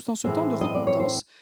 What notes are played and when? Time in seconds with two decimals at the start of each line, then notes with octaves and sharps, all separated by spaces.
0.24 A2 E3 G#3 C4 E5
0.61 D#5
0.75 D5
0.87 C#5
1.00 C5